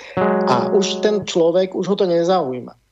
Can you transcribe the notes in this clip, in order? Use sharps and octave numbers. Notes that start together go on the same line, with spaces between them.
F#3 G#3